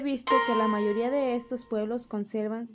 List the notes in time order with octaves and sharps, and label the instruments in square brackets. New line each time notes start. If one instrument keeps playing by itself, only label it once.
[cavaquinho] A#4 C6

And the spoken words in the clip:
visto que la mayoría de estos pueblos conservan